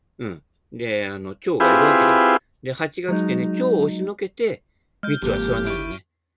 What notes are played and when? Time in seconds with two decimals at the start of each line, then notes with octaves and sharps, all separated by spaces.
1.60 C4 E4 F4 G4 G#4 B4
3.08 F#3 G#3 D#4
5.03 G#3 F6 G6
5.22 G1 F2 G#2 A#3 G4
5.67 E4 C#6 G6 D7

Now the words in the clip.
うん。で、あの、蝶がいるわけだよ。で、蜂が来てね、蝶を押しのけて、蜜は吸わないのね。